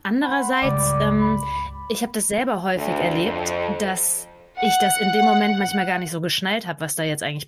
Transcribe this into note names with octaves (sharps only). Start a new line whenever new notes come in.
C5 F#5 B5
C#2 G2 G3 D5
B5
D2
F2
F#5